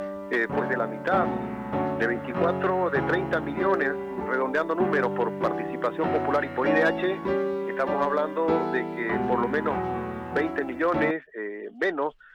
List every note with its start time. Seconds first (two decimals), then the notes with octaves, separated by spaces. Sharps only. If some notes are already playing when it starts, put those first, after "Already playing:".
Already playing: G3 D4 G4 D5
0.49 C#3 F#3 A3 D4
1.11 C#2 B2 F#3 A3 C#4
1.72 F#2 D3 F#3 A3 C#4
2.35 F#2 C#3 F#3
2.95 D2 C#3 E3
3.57 G3 C#4 G4
4.18 G3 D4 A4
4.80 G2 D3 G3 D4 G4
5.41 E3 G3 D4 F#4
6.03 F#2 D3 F#3 B3 E4
6.64 E3 A3 C#4 F#4 C#5
7.25 G3 C#4 G4
7.87 G3 C#4 G4 D5
8.48 E3 G3 B3 E4 A4
9.09 C#2 B2 G3 B3
9.70 E2 B2 F#3
10.32 F#3 C#4 E4
10.94 D3 A3 C#4 E4